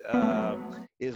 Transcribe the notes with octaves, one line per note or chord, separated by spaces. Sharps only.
B3
A3
F#3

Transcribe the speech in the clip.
uh, is